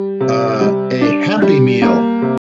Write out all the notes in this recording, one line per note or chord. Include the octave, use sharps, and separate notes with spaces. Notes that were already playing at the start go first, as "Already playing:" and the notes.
Already playing: G3
C3
G3
D4
G3
A#3
C3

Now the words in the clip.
uh, a happy meal.